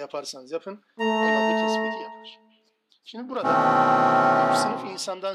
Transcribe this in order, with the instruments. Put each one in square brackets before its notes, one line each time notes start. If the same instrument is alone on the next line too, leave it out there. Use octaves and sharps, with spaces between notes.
[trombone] A3 [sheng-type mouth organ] A#5
[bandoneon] B2 D#3 E3 A3 C4 C#4